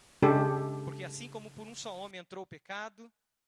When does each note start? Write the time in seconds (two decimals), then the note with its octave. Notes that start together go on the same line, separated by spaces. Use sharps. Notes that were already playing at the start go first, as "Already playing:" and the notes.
0.22 C#3 G#3 D4 G4 A4